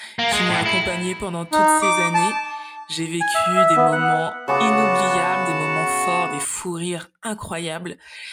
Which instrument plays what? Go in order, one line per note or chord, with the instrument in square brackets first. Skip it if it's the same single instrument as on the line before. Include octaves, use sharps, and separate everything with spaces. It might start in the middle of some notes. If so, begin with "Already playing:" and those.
[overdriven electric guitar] A#3
G#3
A2
E4
[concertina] D#4
D6
A5
[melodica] G#5
E5
E5
B3
F#5
[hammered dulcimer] C#3 B3 D6 [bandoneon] F#4 F#5 A5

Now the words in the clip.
qui m'ont accompagné pendant toutes ces années. J'ai vécu des moments inoubliables, des moments forts, des fous rires incroyables.